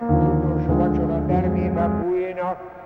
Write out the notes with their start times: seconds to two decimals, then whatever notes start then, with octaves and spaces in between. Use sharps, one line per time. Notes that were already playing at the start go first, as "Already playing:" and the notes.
Already playing: A#3
0.09 D#2 D3 F3
0.69 D2 D3 F3 G#3
1.29 F2 F3 F#3
1.45 G#3
1.60 F#3
1.75 G#3